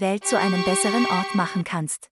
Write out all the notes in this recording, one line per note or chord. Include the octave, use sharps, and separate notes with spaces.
G4 C#6